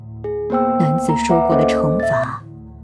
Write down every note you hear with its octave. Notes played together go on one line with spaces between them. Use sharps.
G#4
A#3 B3 C5 G5 E6
A#3 A#5
B4 E5 F#5 D6
A#3 C#4 A4 C5 D#5 D6
E5 A6